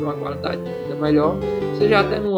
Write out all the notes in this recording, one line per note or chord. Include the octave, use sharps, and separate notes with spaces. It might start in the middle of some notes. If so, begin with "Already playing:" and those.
Already playing: A4
C#3
F2
F3
B3
D3
D2
G3
B3 G#4
D3 G4
D2 F4
G3 F#4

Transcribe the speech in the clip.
uma qualidade de vida melhor, seja até no